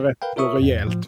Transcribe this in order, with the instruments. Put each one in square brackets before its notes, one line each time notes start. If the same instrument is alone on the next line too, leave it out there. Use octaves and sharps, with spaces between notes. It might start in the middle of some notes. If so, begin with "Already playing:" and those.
[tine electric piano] A#4 B4 F5 G5
F4 A#4 C#5 E5 C#6 D#6
E2 G#2
A2 F3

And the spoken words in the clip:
Rätt så rejält.